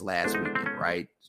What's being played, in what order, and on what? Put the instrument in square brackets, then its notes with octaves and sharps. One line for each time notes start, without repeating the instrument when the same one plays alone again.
[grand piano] G#3 B3 E4 A4 C5 [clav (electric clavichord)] D4
[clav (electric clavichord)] D#4
D4
C4
C#4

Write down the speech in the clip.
last weekend, right?